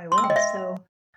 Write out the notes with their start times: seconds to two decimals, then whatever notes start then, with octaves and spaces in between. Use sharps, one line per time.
0.12 C6
0.18 E6
0.24 G5
0.30 D#5
0.36 E5